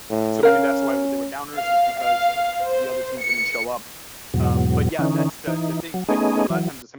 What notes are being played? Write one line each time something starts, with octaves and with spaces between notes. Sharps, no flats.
A2
C#4 A#4 F5
F5
F5
C5
C#7
E2 G#2 B2 F#3
D3 E3 C#4 D#4
E3 D#4
F#3
A3 B3 C#4 D#4 G#4 D#5
E3 F#3